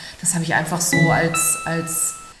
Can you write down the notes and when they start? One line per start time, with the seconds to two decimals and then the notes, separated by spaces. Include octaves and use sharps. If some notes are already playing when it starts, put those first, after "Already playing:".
0.93 D#3 C#4 B6
1.34 E6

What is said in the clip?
das habe ich einfach so als, als